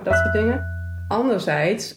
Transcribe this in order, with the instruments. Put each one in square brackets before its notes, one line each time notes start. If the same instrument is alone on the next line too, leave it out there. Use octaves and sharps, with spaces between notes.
[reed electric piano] F2 F#6 [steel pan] E5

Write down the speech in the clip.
dat soort dingen. Anderzijds